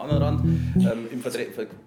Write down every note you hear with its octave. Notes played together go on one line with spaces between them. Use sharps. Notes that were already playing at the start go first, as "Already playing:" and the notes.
E2 B2 D#3
E3
B2 F#3